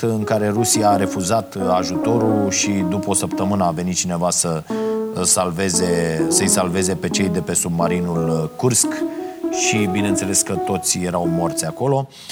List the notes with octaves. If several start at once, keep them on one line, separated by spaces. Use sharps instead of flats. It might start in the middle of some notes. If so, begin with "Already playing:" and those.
G#4
F#4
D#4
C#4
B3
C#4
D#4
C#4
A3
B3
C#4
D#4
D#4
D#4
A3
A3
E3
F#3
G#3
F#3
G#3
A3
B3
D#4
E4
F#4
E4
F#4
F#4
G#4
F#4
D#4
E4
F#4
E4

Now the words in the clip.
în care Rusia a refuzat ajutorul și după o săptămână a venit cineva să salveze, să-i salveze pe cei de pe submarinul Kursk și bineînțeles că toți erau morți acolo.